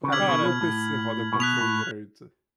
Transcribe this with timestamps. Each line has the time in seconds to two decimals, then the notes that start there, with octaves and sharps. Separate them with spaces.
0.03 C#3
0.12 D3 F6 G#6 B6 F#7
0.29 B2
0.45 B2
0.61 A2
1.33 A2
1.39 B2 F#6 B6 F7
1.61 A2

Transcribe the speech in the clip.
Cara, Cara, nem meu PC roda Control direito.